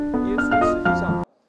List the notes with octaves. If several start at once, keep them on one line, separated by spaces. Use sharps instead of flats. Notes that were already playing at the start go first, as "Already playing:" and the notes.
Already playing: D4
B3
D4 F6
F5 F6
F4 D#5 D#6
F2 F5 F6
F3